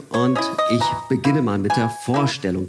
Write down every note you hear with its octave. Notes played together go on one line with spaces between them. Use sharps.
C#5
C#4 E4 D#5
D#5
E3 A#5
A#3 E4
E3 G#5
A#3 E4